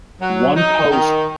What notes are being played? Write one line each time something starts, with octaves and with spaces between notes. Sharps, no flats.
F#3
D#4
D#3